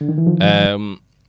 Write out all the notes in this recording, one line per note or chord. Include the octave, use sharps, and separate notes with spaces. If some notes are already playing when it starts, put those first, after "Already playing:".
D3
D#3
E3
D#3 F3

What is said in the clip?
Um,